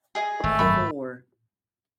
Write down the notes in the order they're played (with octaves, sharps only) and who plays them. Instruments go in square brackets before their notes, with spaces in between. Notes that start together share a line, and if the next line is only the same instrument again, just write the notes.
[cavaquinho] G#4 D#5
[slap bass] G#1 [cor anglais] A3
[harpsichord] F#2 F#3 C#6 [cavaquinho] B5